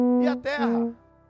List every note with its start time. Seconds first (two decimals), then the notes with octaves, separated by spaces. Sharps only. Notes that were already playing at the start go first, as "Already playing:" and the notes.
Already playing: B3
0.59 A#3